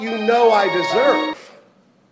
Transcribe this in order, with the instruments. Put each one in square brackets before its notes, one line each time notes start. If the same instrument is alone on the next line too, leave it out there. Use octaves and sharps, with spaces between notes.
[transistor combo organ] D#5 G5
C#5
C#5 A#5
[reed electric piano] E5 F#5
D#4